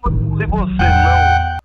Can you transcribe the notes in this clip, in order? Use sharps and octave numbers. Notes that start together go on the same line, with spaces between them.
A2 D#3
F#3 G3
E2 A2 F#5 G5